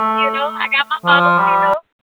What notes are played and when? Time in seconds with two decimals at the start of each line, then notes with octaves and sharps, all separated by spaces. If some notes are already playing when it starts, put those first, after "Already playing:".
Already playing: A3
1.05 F3
1.38 G3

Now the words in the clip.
You know, I got my bottle. She know.